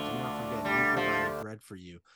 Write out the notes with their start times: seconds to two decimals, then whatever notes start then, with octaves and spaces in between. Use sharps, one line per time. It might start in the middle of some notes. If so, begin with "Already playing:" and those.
Already playing: D2 D3 F3 A3 D4
0.65 G3
0.97 F3